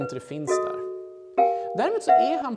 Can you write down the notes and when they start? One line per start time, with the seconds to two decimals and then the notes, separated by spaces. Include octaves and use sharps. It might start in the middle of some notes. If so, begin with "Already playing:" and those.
0.01 B4
0.48 F#4 G#4 A4 D#5 D#6
1.38 G4 A#4 F5 G5 G#5
2.09 B4 E5 F#5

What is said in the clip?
inte det finns där. Däremot så är han